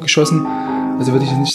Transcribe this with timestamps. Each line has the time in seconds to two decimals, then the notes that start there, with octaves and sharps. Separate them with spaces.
0.22 D#3 G#3 C4 C#6 D#6
0.45 G5 A5
0.67 D#3 G#3 C4 G#5 A#5
1.12 E3 A3 C#4 G#5 A#5
1.28 G5 A5